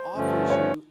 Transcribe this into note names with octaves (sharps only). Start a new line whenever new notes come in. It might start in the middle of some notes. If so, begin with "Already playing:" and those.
Already playing: C5
G2 D3 F3 A3 C#4
C#5